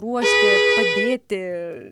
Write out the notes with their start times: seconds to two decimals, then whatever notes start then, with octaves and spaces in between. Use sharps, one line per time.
0.22 G#4 B4